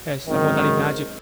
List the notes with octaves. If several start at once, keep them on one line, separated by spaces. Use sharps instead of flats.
G#1 F#2 D#3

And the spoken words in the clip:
esta modalidade,